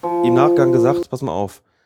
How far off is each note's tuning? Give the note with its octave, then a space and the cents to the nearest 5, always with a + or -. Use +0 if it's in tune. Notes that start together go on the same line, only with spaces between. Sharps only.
F3 -15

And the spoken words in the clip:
im Nachgang gesagt, pass mal auf,